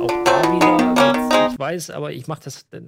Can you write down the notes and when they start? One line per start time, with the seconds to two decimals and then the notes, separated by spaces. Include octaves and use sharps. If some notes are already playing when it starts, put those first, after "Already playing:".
Already playing: F4
0.09 D3
0.26 F#3 A3 C4
0.43 B2 E4
0.61 G#3 B3 D#4
0.79 D#3 B3
0.96 G3 A#3 C#4
1.14 D#3
1.31 G#3 C4 D#4